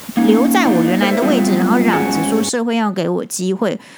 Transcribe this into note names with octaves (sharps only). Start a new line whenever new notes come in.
A#3 C#4 D#4
A#3 D4 D#4
A4 C5 E5
F#3 G3 A3 B3 C4 F4
G#2 C#4 G#4 F#5 G#5 A5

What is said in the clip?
留在我原来的位置，然后嚷着说社会要给我机会。